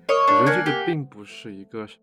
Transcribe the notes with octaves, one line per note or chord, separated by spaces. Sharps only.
A#3 C#5 D#5
D4
A#3 F#5 G#5
G4